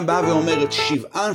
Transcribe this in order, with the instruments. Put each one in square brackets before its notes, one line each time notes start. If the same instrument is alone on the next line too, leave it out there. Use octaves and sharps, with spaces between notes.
[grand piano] G#4
A2 E3 A4
A4
A4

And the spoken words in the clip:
באה ואומרת שבעה